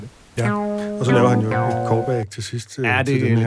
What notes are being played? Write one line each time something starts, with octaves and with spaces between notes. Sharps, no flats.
G#3
G3 B3 D4
A#2 C5 F#5